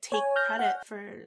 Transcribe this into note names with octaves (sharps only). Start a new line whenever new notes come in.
C#5 G#5
F6 G6 A#6
F#5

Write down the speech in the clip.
take credit for